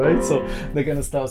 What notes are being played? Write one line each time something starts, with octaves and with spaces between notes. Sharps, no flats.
A#2 G3 C4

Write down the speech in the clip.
right? So that kind of stuff.